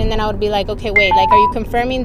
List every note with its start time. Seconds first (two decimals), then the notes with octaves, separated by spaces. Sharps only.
0.96 C7
1.11 A5
1.31 B5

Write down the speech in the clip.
and then i would be like okay wait like are you confirming